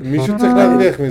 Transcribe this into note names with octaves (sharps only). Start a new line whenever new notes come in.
C3
G#3
B3